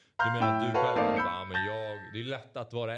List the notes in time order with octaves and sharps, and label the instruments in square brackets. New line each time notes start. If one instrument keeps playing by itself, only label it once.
[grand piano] F5 A#5 C6 F6 G6
A2 E4 G5 E6
F#4 A4 B4 C#5 F5 F#5
G#1 A3 A#3 D#4 D5 F5
B5 E6 G6 C#7
A5 G6 A6 A#6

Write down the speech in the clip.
Du menar att du själv hade bara, ah, men jag, det är lätt att vara